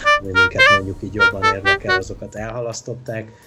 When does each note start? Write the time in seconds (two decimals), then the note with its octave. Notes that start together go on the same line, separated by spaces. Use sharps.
0.06 D5
0.35 A#4
0.59 C5
0.66 D5
1.20 A#4
1.43 A4
1.66 G4
1.89 F#4